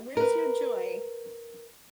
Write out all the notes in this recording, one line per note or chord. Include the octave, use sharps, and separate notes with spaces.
A#4 B4